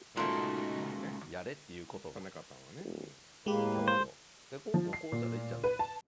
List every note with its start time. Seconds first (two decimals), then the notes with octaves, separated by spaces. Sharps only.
0.17 A#2 G#3 A3 C#4 D#4 F4 F#4
3.46 A2 G#3 A#3 G4 B4
3.88 C5
4.74 F3
4.93 C7
5.12 A#2
5.64 B4
5.79 A5